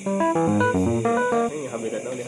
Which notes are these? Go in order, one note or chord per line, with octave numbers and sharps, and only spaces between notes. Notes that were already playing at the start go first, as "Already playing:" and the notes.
G3
E4
E3
G#2
B4
F#2
A#2
A#3
B4
A#3